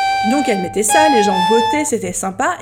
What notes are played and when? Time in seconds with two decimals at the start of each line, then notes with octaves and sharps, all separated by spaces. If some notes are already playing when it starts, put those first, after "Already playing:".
Already playing: G5
0.89 G#5
1.32 A5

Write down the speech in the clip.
Donc elle mettait ça, les gens votaient, c'était sympa.